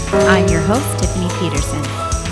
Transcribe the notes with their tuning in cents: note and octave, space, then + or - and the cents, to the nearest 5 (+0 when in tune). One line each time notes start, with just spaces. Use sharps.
G3 +0 D#5 +5